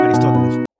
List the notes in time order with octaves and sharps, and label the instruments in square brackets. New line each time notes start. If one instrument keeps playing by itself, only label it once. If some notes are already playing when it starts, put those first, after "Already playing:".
Already playing: [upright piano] D#4 F#4
B2
B3